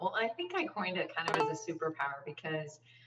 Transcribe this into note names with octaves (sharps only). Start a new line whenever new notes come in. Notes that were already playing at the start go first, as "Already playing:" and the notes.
G#3
G3
A4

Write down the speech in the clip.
Well i think i coined it kind of as a superpower because